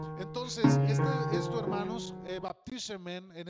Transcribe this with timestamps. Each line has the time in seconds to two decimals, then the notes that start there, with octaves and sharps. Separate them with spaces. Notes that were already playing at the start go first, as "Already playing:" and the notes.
Already playing: D#3
0.64 C#3
0.99 D#3
1.32 F3
1.67 F#3